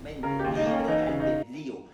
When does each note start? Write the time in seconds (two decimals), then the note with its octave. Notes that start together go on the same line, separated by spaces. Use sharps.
0.23 C#3 A#4
0.39 G4
0.44 D#2
0.55 D#4
0.66 A#3
0.71 C#4
0.87 E3 D#4
1.08 C#3
1.20 D#4